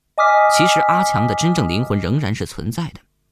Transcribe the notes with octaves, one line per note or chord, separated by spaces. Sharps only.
D#5 G#5 D6 D#6 F6 B6